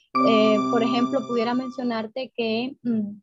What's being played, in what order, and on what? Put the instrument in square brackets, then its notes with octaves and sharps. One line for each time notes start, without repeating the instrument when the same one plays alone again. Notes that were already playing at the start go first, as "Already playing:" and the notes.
[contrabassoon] C3 [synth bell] D6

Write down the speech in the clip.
Eh, por ejemplo, pudiera mencionarte que mm,